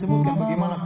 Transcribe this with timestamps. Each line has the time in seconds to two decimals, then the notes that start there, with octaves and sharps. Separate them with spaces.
0.08 D3 D4
0.24 C#4
0.35 G3
0.40 A3
0.56 F3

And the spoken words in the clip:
sebutkan bagaimana